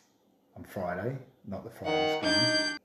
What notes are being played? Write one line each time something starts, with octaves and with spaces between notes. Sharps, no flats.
D#3 F#5
D4 D#4 G6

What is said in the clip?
on friday not the friday just gone